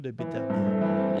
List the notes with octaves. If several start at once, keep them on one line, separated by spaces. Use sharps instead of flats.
E3
C4
G2
A3
E3
C4